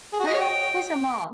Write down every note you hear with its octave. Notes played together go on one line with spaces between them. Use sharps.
G#4
F#4
D#5
C#5
G5